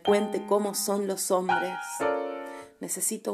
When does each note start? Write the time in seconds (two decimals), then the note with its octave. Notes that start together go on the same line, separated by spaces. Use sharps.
0.05 G#3 G5 A5 G7
1.49 G5 G#5 A#5 F6 F#6
2.00 C#4 F4 A4 A#4 D5